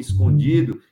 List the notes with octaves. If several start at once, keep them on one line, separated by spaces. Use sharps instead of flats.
G2
D3
C3